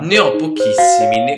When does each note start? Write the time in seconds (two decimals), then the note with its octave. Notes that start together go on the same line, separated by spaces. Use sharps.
0.12 G#4 C5
0.34 D#4
0.56 G#4 C5
0.78 F#4 F5
1.01 C#5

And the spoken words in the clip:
Ne ho pochissimi, ne...